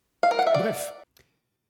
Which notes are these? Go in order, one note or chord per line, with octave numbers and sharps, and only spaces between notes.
F5
A#4
F#5
E5
D5